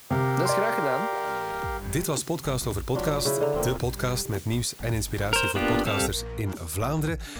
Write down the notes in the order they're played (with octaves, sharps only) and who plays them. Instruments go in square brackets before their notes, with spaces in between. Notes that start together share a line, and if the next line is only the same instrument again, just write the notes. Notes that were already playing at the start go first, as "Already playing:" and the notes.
[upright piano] C3 [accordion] G4 A#4 F5
[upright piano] D5 C6
[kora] F#3 D4 F4
C#3 E4
D3
A#3 C4
[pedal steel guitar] A#4 C5
A#3 B3 D4 F4 G4
G3 C4 G4 A4 F5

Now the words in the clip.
Dat is graag gedaan. Dit was Podcast over Podcast, de podcast met nieuws en inspiratie voor podcasters in Vlaanderen.